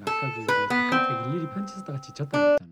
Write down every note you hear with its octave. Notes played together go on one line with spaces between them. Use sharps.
A4
B4
B3
C4
D4